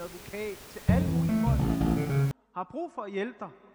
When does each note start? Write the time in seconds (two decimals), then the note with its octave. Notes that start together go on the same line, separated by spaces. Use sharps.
0.88 F2
1.08 E3
1.29 A3
1.46 C2
1.59 A1
1.80 A1
1.96 D3
2.09 C#3